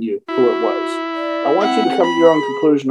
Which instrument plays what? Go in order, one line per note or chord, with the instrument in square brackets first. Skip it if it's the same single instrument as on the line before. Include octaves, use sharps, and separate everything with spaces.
[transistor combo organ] E4 [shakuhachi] F#4
[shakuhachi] D5
[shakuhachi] C4 [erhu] F#5
[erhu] B5
[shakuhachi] G#4